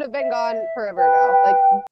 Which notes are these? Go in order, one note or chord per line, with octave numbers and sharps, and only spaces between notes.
E5
B4 G5
G5